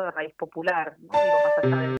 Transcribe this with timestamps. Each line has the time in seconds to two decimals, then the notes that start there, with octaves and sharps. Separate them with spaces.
1.14 D5 A5
1.63 C3